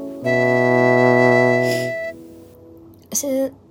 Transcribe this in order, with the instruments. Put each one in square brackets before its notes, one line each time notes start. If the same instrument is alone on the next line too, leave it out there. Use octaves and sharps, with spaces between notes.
[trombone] B2 [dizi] E5